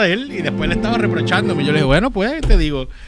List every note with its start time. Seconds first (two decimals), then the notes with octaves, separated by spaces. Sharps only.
0.25 A2 G3 C4 F4 A4
0.59 A#2 A3 C4
0.94 A2 G3 C4
1.28 F2 C3 G3 C4 G4 A#4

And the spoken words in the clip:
de él y después le estaba reprochándome. Yo le dije, bueno, pues te digo,